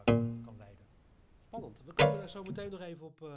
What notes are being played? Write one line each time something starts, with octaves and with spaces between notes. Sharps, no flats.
A#2
A#4 B4 C#5 D5 F5